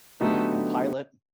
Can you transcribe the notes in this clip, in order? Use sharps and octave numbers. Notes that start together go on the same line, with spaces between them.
D3 F#3 A3 B3 D#4 G4